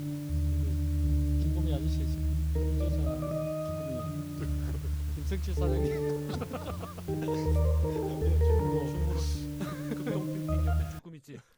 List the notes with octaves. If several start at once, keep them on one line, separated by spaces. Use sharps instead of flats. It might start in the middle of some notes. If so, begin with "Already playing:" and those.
Already playing: D3
D#2
D3
D2
D#3
D2
D2
D#3 A#4
D5
D#3
D#5
D5
D#3 D#5
F2
D3
D2
D2
D2
D3 A4
G4
A4
D3
F2
F2
D#3 G4
A#4
D#2 A#4
D5
C5
D#3 A#4
A4
G4
D#2 A4
A#4
A4
D3 A#4
D2
D3
D3
D#3 C5
D#2 D#5
F5